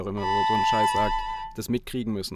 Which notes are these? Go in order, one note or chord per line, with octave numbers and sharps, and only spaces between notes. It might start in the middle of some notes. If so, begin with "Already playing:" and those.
A5 B5